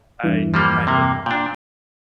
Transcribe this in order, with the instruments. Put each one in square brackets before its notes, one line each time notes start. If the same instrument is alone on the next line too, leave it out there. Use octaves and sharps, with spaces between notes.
[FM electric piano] E2 G2 E3
[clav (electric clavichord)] F3 G3 A#3
C3 A#3
[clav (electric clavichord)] A#2 D4 [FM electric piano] G5